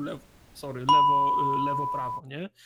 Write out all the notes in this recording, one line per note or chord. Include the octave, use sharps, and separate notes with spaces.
B5